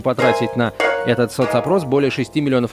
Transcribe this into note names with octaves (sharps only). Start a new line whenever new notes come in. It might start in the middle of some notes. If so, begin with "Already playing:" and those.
A#4 C5 E5 G#5
A#4 C#5 F5 F#5
E3 G#3 A#3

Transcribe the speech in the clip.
потратить на этот соцопрос более 6 миллионов